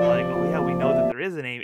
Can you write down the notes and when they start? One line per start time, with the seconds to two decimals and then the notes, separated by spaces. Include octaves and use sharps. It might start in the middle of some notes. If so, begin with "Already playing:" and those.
Already playing: F3 D5
0.13 C3
0.35 F3
0.59 F3
0.81 C3 E5